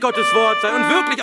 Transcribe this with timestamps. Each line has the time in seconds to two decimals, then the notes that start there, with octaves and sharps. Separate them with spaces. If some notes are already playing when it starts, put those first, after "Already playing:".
0.11 D5
0.70 D4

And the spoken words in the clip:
Gottes Wort sei und wirklich